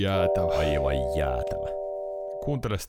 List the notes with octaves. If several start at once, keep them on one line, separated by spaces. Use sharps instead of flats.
G4 B4 D5 E5 F#5 A#5